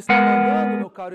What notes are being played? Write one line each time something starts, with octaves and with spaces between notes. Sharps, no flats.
G#3 B3 A#4 F#5